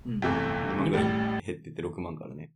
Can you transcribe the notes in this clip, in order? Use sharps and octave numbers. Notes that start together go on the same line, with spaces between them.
G1 F2 C3 E3 A3
A1 A2 G3